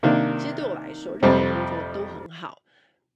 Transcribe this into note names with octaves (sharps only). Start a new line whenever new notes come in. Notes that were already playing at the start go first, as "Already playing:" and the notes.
C3 D#3 A#3 D4
F2 C3 G3 C4